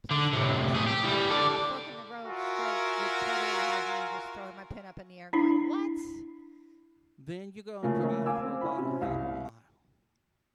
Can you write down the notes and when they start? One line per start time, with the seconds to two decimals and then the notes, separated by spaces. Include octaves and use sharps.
0.11 D3 D4
0.33 A2 C3
0.74 A3 G#4
0.87 G4
1.04 E3 G3
1.30 A4 D5
2.24 F4 F#4 A#4 E5 F5 G#5
5.33 D4 E4
7.83 C#3 F3 A3 A#3
8.26 F5 G#5 D6 E6
8.41 C4
8.61 C#4 E4 B5
8.79 C3
9.01 C2 F5